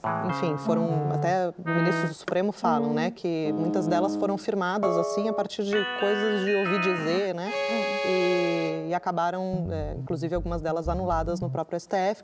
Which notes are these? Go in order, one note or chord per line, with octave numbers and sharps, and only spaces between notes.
A2 E3 G#3
C#3 C5
A3
D3
E3 D#4
A#3
G#2
G#4 D5 E5 C#6
B3 F#4 F#6 A6 F#7
G6 F7
A#6 D#7
D#4 E5
G#3 A#3 C4
G#4 C#5
E3
F#2
F#1
C3
C3
G1
E3
C#2
G2
G1
F#3
C3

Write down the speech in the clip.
enfim, foram até ministros do Supremo falam, né? Que muitas delas foram firmadas assim a partir de coisas de ouvir dizer, né? Uhum. E, e, acabaram, é, inclusive algumas delas anuladas no próprio STF.